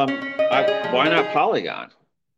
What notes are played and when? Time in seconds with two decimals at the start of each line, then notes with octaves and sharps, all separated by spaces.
0.08 C#4
0.22 C#4
0.39 D#5
0.52 G3
0.68 G#4
0.84 F3
1.05 D#4
1.17 G#4